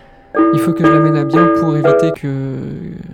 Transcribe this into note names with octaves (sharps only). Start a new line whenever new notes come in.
E4 A4 D5
E4 A4 D5
E4 A4 D5
G#4 B4 E5